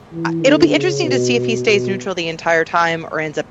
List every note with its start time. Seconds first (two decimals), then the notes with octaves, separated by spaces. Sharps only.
0.12 E3
0.43 D3
0.73 C#3
1.04 B2
1.34 B2
1.65 B2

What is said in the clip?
It'll be interesting to see if he stays neutral the entire time or ends up